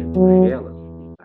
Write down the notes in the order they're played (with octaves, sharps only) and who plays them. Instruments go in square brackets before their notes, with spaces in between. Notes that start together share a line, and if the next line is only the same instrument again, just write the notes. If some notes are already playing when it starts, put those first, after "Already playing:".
Already playing: [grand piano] E2
[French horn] F#3